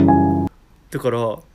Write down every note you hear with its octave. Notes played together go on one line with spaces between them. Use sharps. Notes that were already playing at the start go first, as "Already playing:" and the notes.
Already playing: F#2 C#3 E3 G3
G#5